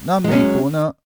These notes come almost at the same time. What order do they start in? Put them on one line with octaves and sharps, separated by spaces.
G#3 F#3 C#4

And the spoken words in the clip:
那美国呢？